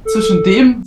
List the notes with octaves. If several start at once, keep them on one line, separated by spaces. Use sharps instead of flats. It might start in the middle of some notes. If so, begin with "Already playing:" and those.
A4